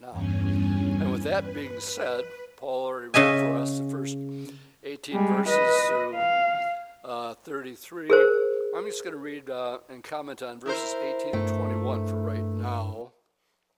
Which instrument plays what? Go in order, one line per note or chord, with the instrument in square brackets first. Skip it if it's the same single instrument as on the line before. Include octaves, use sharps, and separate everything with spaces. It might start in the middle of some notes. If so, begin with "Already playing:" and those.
[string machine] E2 G2 C#4 G#5
B4
[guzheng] C#3 D#5 E5 G#5
[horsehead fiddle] G3 G#3
B4 D#5
F5
[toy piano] G#4 A#4 C5
[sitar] E4 A#4 C5
[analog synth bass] G2 [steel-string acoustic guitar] A3